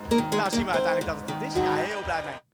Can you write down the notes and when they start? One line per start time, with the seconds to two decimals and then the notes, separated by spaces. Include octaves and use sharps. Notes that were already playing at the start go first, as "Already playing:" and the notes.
Already playing: G#2
0.11 A#3 A#4
0.18 D#3
0.32 G#3 G#4
0.46 D#3
0.52 A#3 A#4
0.73 G#2 C4 C5
1.01 G#2
1.28 D#3
1.55 G#2 F#3 F#4